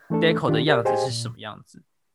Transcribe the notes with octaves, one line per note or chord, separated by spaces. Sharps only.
E3 A3 D4 A4
D#3 D4 F4 G4
G4 A#4 D5
G4 G#4 C5 D#5 G5 G#5
A#2